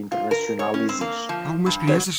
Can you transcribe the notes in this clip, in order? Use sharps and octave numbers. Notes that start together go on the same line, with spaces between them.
F4
A#4
C#5
C#4
C4
A#3
F3
G2
F#3